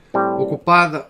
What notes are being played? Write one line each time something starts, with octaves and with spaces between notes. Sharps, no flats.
A2 G3 C4